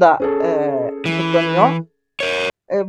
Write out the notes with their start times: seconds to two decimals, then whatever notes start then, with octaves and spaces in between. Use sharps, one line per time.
0.20 C#4 G#4 A4
1.05 E3
2.20 A#4 C#5